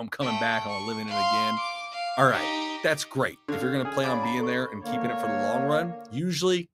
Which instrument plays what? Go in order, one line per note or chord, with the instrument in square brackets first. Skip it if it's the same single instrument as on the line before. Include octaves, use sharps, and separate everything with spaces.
[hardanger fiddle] A3 G5
C#6
F5 C6
D6
F5
D#4 G4
[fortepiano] D3 [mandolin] C#5 F5
[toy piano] C#4
[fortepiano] G#4
[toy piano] C#5 F5 F#5 [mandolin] D5 B5 D6
[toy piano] E4 A#5
A4 C#6
[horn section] D3 C#5 [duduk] A#3